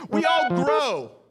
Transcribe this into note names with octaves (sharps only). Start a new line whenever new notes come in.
G#3
F#5
F#5
F3
A4